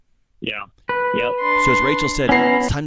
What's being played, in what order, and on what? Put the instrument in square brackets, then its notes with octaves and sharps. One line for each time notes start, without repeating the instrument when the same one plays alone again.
[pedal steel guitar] B4
[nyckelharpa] D4 C6
[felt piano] B3 C7 [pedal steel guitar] C#4 A#5 [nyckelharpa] E4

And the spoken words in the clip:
yeah, yep. So as Rachel said, it's time